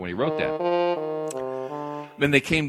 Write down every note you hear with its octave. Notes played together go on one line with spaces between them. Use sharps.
D#3
F3
D#3
C3
D3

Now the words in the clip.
when he wrote that. Then they came